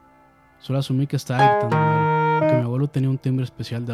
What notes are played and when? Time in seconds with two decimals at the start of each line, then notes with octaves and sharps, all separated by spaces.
1.39 G#3 G#5
1.72 D#3 A#4
2.41 D#4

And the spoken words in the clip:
Solo asumí que estaba gritando mal o que mi abuelo tenía un timbre especial de